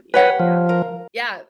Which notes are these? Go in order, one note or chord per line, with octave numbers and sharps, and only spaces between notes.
G4 B4 C#5 F#5
F3
A#4